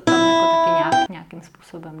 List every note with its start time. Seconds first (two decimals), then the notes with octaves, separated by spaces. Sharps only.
0.07 E4
0.92 G5